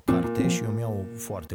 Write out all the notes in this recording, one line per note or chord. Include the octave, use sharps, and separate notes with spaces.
A#2 F3 C4
A#2
C4
F3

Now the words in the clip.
carte și eu mi-au foarte